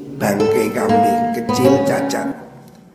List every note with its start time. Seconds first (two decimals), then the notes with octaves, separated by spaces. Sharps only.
0.40 A4
0.89 A#3
1.49 B3
1.65 C#4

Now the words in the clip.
bangkai kambing kecil cacat,